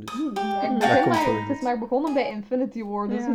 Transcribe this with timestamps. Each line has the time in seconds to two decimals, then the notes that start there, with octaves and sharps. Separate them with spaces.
0.08 D#6
0.36 G4
0.81 F#4 F5 G5 A5
1.14 D#4 C5 A#5 B5
2.07 G#4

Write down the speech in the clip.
Dus. Ik Dat begin komt maar, wel het goed. is maar begonnen bij Infinity War, dus Ja.